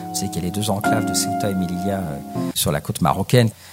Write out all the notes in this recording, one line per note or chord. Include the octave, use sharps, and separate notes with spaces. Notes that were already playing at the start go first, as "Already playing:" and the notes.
Already playing: G#2 F3 F#5
G#2 F#3 C#4 F5 F6
C3 F3 C4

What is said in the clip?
C'est qu'il y a les deux enclaves de Ceuta et Melilla euh, sur la côte marocaine.